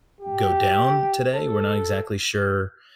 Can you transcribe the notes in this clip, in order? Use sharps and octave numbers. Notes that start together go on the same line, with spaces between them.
G4
A4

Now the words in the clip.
go down today. We're not exactly sure.